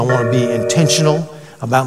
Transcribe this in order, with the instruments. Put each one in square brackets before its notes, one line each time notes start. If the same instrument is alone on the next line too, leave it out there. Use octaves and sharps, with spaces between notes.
[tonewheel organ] F#4 A#4 D5 D#5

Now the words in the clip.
want to be intentional about